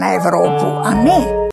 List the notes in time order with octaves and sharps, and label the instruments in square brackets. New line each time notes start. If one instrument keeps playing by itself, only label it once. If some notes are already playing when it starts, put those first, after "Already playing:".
[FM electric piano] D5 G#5 D6
[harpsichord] D3
[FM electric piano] A1 A#5 [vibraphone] F#3 C#5 D#5
[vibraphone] G#4 D#5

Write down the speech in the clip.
na Evropu, a ne